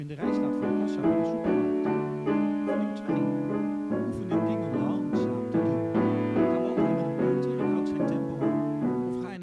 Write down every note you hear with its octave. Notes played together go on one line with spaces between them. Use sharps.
G#3 B3 D4 G#4
G#3 D4 F#4
E3 A3 E4 G#4
F#3 A3 D4 F#4
D3 A3 D4 F#4
G#3 D4 G#4
G#3 C#4 G#4
C#3 E3 G#3 D4
G#3 D4 G#4
A2 F#3 C#4
A2 E3 A3 E4 G#4
B2 G#3 D4
A2 F#3 B3 F#4
A2 E3 A3
A2 F#3 B3 D4 F#4
F#3 B3 E4 G#4
C#3 E3 A3 E4 G#4
C#3 F#3 B3 F#4
G#3 D4 F#4
C#3 E3 A3 C#4
D3 A3 E4 G#4
B2 F#3 B3 F#4